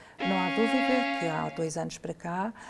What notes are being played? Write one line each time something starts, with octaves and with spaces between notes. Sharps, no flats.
C#4 F5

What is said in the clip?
Não há dúvida que há dois anos para cá